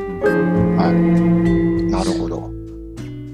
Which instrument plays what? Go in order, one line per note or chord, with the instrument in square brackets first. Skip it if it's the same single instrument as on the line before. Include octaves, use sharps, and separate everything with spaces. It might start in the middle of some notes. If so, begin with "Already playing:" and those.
[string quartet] F3 [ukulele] D4 G#4 C#5 [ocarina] E4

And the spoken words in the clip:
はい。なるほど。